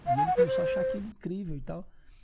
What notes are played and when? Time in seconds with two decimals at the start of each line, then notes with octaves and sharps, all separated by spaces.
0.06 F5
0.16 G#5
0.26 F#5
0.36 B4
0.46 C5